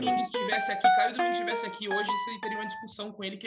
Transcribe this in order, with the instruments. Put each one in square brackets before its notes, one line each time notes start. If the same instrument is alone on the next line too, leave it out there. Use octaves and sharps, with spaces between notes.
[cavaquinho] F#4
B4
G5
F#5
F4
A#4
G#5
B5
A5